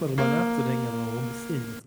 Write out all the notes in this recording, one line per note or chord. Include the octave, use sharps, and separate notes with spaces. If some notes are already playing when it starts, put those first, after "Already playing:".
A#3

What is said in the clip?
mal drüber nachzudenken, aber warum ist sie denn jetzt